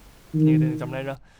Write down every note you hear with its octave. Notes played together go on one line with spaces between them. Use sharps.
D#3